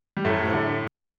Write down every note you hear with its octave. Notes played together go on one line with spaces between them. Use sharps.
G3
F#2 A2 A3
D3